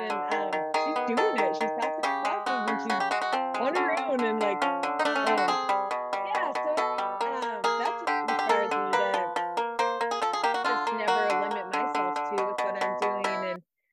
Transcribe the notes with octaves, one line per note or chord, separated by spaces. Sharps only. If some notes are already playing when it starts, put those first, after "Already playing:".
Already playing: F#3
D3
D#3
D#3
D#3 G#4
B3
D#3 A4
D#3
D#3
D#3
C#3 G4
G#3
G#3 F#4
C#3
C#3 F#4
G4
G#3 F#4
F#4
F3 C4
G#3
D3 C#4
C4
D3
D3
F3 C#4
D3
D#4
A3 D4
C#4
D3 C4
F#4
C4 G#4
G3
B2
G3
B2
B2
B2 A4
G3
A#3
A#3
A#3 G#4
A#3
D3 G4
D3 G4
G4
A#3 A4
D3
A#3 B4
F3
F3
A#3
A#3 C5
A#3
G#4
F3 A4
G#4
A#3 G4
F#4
D3 F4
A#3
A#3 F#4
D3
A#3
D3
D3
D3
B2
B2
B2
B2
B2 E4